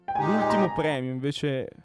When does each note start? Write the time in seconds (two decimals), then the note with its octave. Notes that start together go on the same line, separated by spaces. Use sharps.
0.08 G5
0.15 A#2 G#3 D#4 G4 G#5
0.41 G#5
0.50 A#5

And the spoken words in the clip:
L'ultimo premio, invece,